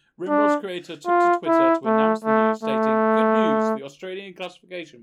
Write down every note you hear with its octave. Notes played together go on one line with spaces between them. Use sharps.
D4
F4
E4
A3
A3
A3